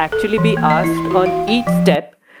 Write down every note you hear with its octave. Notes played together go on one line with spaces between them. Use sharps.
A4
E3
A#3
D#5
E4
C6
F#4
F5
G5
F3